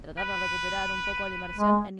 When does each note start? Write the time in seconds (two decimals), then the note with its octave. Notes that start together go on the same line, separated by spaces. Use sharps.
0.19 B4
1.57 G#3